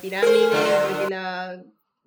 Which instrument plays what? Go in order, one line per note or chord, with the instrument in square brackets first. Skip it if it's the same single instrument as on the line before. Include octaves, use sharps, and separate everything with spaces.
[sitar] G#4 C5 [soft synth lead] A#4
[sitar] D3 F#3 F4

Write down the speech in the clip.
pirámide, por qué la,